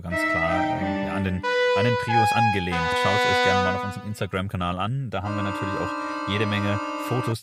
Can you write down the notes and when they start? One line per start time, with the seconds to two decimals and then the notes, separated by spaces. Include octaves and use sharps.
0.10 D#4 E5
0.47 D#4 G5
0.79 G3 D4
1.44 B4
2.09 G#5
2.73 B3
5.24 D4 D#4 C5 B5 F6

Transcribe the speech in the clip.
ganz klar äh, ja an den an den Prius angelehnt. Schaut es euch gerne mal auf unserem Instagram-Kanal an. Da haben wir natürlich auch jede Menge Fotos,